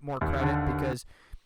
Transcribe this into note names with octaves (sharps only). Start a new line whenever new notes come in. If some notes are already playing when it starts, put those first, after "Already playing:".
D#2
D3